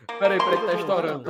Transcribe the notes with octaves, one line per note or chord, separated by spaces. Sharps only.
A#3
A#3
A#3 C6
F3
F3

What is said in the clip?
Peraí, peraí, que tá estourando.